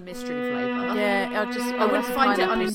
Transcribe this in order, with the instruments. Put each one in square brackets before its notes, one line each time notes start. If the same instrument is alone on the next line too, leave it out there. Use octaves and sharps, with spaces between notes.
[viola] B3
B3
F#4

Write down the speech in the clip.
mystery flavor," Yeah, I just I oh, wouldn't find it pineapple